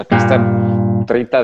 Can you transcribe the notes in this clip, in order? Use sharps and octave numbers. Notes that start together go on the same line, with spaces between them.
G2 A#2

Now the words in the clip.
aquí están 30